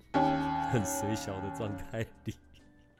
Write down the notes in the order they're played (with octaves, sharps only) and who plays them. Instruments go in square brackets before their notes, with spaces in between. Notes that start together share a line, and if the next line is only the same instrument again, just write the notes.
[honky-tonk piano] D#2 C#4 G4